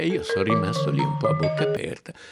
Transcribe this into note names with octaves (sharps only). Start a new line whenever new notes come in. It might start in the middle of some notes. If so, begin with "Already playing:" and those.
A4
A#4
E3
D3
A#5
D#3
D#5
G#4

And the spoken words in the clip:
E io sono rimasto lì un po' a bocca aperta,